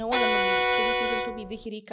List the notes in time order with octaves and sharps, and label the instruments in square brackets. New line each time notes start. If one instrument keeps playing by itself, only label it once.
[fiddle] F#4 B4